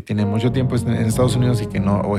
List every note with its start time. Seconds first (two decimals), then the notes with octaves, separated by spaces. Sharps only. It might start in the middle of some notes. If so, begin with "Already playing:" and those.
0.18 A#3
0.49 F#1 F#2 C#3
0.80 A#3
1.11 G#1 F#2 C#3 G#3
1.74 C2 C3 F#3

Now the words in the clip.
tienen mucho tiempo en Estados Unidos y que no, o